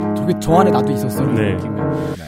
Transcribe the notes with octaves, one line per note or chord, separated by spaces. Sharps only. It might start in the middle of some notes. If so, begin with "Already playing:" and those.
Already playing: G#2 F3 G#3 D#4
G#2 F3 G#3 D#4
F#1 F2 D#3
F#1 F2 D#3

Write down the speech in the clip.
저기, 저 안에 나도 있었어라는 네. 느낌에.